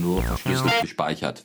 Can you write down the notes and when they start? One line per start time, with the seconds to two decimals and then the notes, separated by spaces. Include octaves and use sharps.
0.17 A#1
0.46 C3
0.68 A#4 F5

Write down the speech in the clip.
nur verschlüsselt gespeichert,